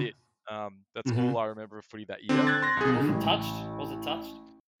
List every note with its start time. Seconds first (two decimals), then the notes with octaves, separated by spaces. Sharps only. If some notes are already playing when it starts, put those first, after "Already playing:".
2.29 D3 C4
2.47 F#6 G#6 A6
2.62 C6 A#6
2.77 B1 G#4
3.09 A1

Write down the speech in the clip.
Mhm. it. Um, that's Mhm. all I remember of footy that year. Was Mhm. it touched? Was it touched?